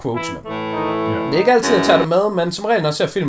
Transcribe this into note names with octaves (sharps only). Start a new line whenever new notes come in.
E3 E4
A2 E3 A3
D#3 D#4
D#3 D#4
F#2 E3 G#3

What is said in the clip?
quotes med. Ja. Det er ikke altid, jeg tager det med, men som regel, når jeg ser film,